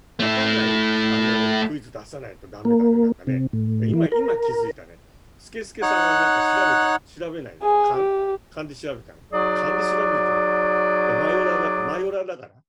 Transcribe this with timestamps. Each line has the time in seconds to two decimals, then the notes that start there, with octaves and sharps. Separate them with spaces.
0.20 A3 E4
2.65 A#3
3.27 C3
3.53 A2
3.94 E3
4.12 A#4
5.82 D#4 C#5 F#5 F#6
7.62 G#4
7.96 G4
9.33 F#3 D#4 F#4 G#4 D5